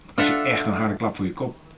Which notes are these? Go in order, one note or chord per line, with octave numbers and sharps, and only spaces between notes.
D4 F4 A4 E5 F#5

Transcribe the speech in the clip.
Als je echt een harde klap voor je kop